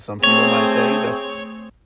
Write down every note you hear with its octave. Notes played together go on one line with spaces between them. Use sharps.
A3 C4 G#4 C#5